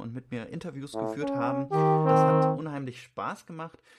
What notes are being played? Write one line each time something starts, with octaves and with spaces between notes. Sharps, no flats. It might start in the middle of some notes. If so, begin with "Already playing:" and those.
A2
C#4
D#3 G4
C4